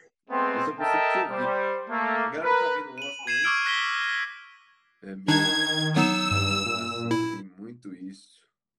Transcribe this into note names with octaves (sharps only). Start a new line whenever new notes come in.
G#3 A3 B3 C4
A4 A#4 D#5 E5 G5 A5
G3 C5
A3 A#3
A#4 B4
D#7 F#7
G#6 C7 D#7 E7
C#6 D6 E6 F6 D7
C#6 F#6 A#6 B6 D#7 G7
G7
D#3 D4 D#4 G#6
F#3 B3 D#4 E6
G2
A#2
E4